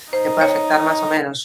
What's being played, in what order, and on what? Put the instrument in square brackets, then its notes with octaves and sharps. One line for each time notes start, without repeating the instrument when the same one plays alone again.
[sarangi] D#4 [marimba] C5
[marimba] C#5